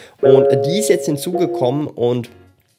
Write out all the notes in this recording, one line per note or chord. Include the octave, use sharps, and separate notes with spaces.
G#4 C#5 F5
F4 B4 F5